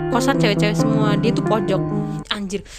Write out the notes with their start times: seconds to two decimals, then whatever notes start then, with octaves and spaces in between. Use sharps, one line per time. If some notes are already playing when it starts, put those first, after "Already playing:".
Already playing: D#3 F4
0.12 C4
0.34 E3
0.57 E3
0.79 D3 C4
1.02 E3
1.25 G3
1.46 F4
1.68 D#3
1.91 G#3